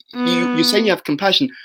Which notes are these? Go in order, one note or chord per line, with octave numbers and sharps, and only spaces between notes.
B3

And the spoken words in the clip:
you you're saying you have compassion